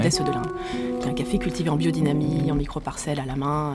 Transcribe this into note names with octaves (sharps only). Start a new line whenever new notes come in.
F#4
F4
B3
C4
F#3
C#3